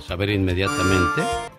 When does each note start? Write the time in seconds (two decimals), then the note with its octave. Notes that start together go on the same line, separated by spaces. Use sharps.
0.66 D3 D6 F6
1.18 F4 A#4